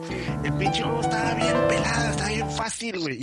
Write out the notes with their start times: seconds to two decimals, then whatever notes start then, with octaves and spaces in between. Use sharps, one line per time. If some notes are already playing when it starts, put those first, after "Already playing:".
Already playing: E3 A5
0.09 B1
0.28 D2
0.47 D3
0.65 E3 G5
0.84 G1
1.03 E3 F#5
1.23 G1
1.41 E3 E5
1.48 D5
1.55 C5
1.59 C2 D5
1.78 D2
1.97 D3
2.16 D2
2.35 D3
2.41 G5